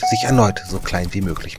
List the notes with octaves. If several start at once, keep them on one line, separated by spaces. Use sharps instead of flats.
F#5